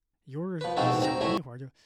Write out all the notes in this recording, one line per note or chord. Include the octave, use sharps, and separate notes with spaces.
F3 B4
B2 G#3 C4 D#4 F#4 A4
A1
C4 A#5
A3 C#4 E4